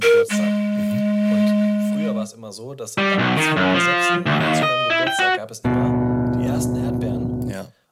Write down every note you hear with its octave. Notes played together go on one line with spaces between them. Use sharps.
A#4
G#3
G3
B1
D#3
F#2
F3
D2
D#2
D#5
E4
G5
F#4
D1 B2